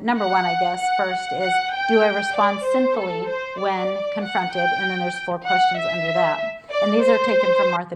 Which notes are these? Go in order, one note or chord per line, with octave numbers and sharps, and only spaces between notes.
F#5
F#5
F#5
G5
D5
C5
A4
C5
D5
F#5
G5
F#5
E5
D5
C5